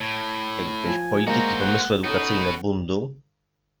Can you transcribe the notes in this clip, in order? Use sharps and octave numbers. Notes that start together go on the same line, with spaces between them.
A2
F3 G#5
G#3 A#3 F#4 C5 A#5
F#5
B3 C#4 D#4 F#4 A4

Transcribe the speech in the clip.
jak to powiedzieć, polityki, pomysły edukacyjne bundu.